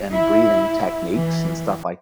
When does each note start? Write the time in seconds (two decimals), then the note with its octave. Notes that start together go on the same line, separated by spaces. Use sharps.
0.14 E4
1.15 E3